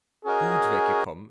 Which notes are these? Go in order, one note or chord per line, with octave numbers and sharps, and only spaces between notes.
C#4 F#4 G#4 A#4 D#5